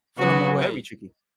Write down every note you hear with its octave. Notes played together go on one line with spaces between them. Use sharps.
C#3 F#3 B3 F#4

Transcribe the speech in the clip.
Fulham away, very tricky.